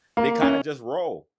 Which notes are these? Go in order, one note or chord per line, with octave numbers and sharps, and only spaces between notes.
A#3
C#4